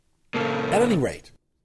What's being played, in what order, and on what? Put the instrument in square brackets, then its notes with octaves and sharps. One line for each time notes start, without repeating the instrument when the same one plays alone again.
[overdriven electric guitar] A#2 C#3 [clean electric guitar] A#3 A4 F5